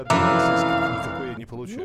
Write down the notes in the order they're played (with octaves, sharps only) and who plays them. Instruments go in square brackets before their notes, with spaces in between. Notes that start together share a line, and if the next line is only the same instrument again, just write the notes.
[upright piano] F1 F#2 [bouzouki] E3 [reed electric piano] E5 A#5 D6 [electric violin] F5